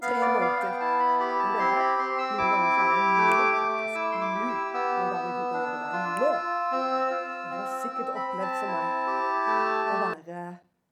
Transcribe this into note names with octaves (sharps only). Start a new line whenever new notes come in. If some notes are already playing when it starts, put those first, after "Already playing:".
B3 F5
D5
B3 F5
G5
E4 A5
B5
G4 B5
A5
C4 C6
B5
C4 C6
E6
E4 D6
G4
A3
A3
E4 E6
C6
D6
G4
E6
B3 E6
B3
D4
F4
F4
C4
F4
C4
C4
B5
C4
A5
E4
G4
A3
A3